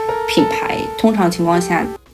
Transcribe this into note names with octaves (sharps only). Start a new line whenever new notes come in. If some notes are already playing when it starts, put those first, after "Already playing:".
Already playing: A4
A#4
A4
G4